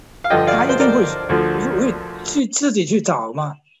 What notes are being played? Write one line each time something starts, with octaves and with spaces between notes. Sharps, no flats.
F5
G2 D3 F3 D#5 G5
D5 F5
C5
A#4 D5
D2 D3 F3